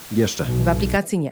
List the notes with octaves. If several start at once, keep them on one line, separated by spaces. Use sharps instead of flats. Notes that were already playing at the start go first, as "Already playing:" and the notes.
B1 B2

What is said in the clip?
Jeszcze. W aplikacji nie.